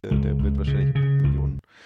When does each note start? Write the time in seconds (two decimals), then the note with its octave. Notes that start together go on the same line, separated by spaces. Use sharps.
0.11 C#2 G#3
0.39 C#2
0.67 C#3
0.95 C#3
1.24 C#2